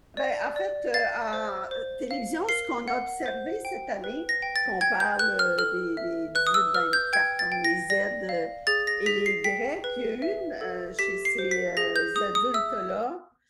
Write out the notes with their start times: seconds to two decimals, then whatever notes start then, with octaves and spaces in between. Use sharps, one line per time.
0.17 D5
0.56 D5
0.94 F5 A6
1.33 C5
1.71 C5
2.11 F5
2.49 A#4 C7
2.88 F#5
3.26 C5
3.65 G5
4.04 B4
4.29 A#6
4.42 G5
4.56 A6
4.81 G5 G#6
5.00 G6
5.19 B4 F#6
5.39 F6
5.58 A4 F6
5.97 E5
6.35 B4 F#6
6.47 D#6
6.54 E6
6.74 B4 F6
6.93 G6
7.13 G5 G#6
7.39 A6
7.52 G5
7.64 A#6
7.90 D5 A#6
8.29 F5
8.67 G#4 A6
8.87 A#6
9.06 G#4 B6
9.26 C7
9.44 G5 B6
9.84 B4
10.22 E5
10.61 A4
10.99 G4 B6
11.25 C7
11.38 C5
11.51 B6
11.77 G#4 A#6
11.96 G6
12.15 G#4 D#6
12.35 D#6
12.54 E5 E6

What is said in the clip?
Ben, en fait, euh, en télévision, ce qu'on a observé cette année, qu'on parle des, des 18-24, donc les Z et les Grecs, il y a eu euh, chez ces euh, adultes-là